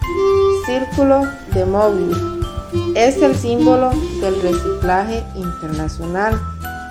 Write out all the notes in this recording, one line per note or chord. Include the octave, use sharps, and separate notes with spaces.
F4
G4
F4
G4
F4
F4
F4
G4
D#4
D#4
F4
G4
F4
G4